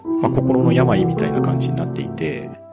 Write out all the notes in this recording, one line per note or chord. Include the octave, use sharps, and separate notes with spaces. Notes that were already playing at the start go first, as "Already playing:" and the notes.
E4
C3
C4
E3
C2
C2
A3
C3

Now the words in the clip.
まあ、心の病みたいな感じになっていて、